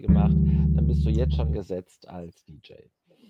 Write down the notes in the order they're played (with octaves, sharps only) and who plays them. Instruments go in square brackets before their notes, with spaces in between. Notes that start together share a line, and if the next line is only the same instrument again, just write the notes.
[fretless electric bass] D2 E3 G3